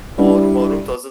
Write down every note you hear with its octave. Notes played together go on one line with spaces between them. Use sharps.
G3 D4 E4